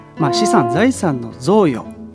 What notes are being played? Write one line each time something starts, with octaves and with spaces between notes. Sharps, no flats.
F4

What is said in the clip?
まあ、資産財産の贈与、